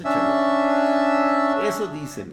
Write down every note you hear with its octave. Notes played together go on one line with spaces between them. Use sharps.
C#4 D4 E5